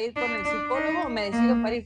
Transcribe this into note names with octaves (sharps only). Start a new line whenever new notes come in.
D4
D4
D#4
A#3